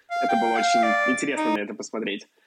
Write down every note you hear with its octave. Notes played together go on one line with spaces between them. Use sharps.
F5
G5
F5
D5
D#4